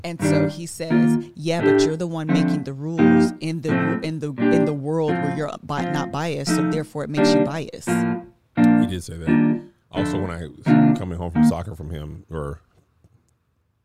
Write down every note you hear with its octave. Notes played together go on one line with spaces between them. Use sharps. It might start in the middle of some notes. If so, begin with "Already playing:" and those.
G2 D#3 G3 D4
D#3 A#3 F4
A2 A3 D4 G4
D3 F3 A3 C4
G2 F3 A#3 D#4 G4
A2 F3 A3 C4
A#2 G3 D4 G4
A2 F3 C4 F4
F3 C4 F4
F3 A3 D#4
D#3 G3 A#3 D4
A2 F3 A#3 F4
A#2 F3 A#3 D4 F4
D#3 G3 A#3 D4 F4
F2 D3 A3
C3 D#3 A#3 D4 F4
D#3 A#3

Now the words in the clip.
And so he says, yeah, but you're the one making the rules in the in the in the world where you're not biased, so therefore it makes you biased. He did say that. Also, when I was coming home from soccer from him, or